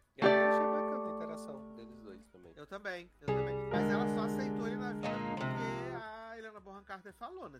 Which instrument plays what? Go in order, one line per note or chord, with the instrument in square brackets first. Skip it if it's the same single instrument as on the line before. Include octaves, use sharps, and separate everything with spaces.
[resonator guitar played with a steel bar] A3 G4 D5
[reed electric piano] C2 G#4 [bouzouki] G3
[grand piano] D3 G#3 A#4
[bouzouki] A#2 A#3 D#4
C3 F3